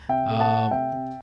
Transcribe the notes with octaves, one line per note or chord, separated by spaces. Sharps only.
C3 E5 G5
A3
F#5 A5
A3
C3 E5 G5
C3